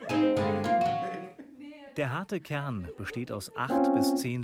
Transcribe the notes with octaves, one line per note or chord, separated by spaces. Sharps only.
C4 D#4 G#4
G2 D3 G#3
A#3 F4
F#3 F#4
A#3 C4 C#4 F4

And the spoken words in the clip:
Der harte Kern besteht aus acht bis zehn